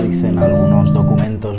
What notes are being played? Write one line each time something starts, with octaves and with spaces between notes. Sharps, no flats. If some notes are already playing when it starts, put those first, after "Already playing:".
Already playing: F3 C4 F4
C3 D#3 G#3 D4 D5